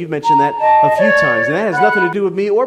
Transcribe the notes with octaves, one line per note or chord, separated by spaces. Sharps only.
A#5
D#5 A5
C#5 D5
F#5 B5 F#6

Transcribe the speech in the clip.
You've mentioned that a few times, and that has nothing to do with me or